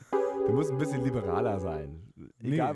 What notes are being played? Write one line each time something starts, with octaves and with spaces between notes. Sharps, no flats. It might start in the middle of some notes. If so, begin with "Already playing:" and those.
C#4 G4 G#4 B4